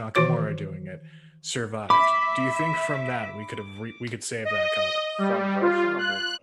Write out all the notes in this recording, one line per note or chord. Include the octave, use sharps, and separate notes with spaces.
D#3 E3 F#4 C#5 D6
E5 B5 D6
D#5
G3
F4
F#6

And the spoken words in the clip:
Nakamura doing it survived. Do you think from that we could have re- we could save that kata? some version of it.